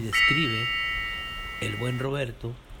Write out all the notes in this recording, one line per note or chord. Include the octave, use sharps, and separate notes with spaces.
E6 A#6 B6 C#7 F7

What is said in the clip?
describe el buen Roberto,